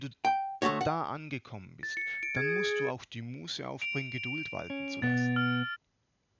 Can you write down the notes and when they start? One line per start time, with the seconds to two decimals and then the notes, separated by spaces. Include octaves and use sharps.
0.25 G5
0.62 D2 G2 A3 F#4 C#5
0.81 F#5
1.83 A6
1.97 C#7
2.23 D7
2.37 G#4 G#6
3.82 D7 F7
4.70 C#4
5.02 B2 B3 A6
5.36 F6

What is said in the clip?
du da angekommen bist, dann musst du auch die Muße aufbringen, Geduld walten zu lassen.